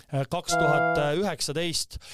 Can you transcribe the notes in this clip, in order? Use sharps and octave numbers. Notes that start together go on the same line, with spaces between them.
E3 F5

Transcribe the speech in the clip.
kaks tuhat üheksateist